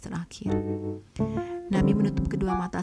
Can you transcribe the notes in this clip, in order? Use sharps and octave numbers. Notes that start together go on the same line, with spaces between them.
G2 D#4 F#4 A4
C#2 G#2 A3
F4
D3 F3 G3 C4 C#4
F4 F#5 G#5 D6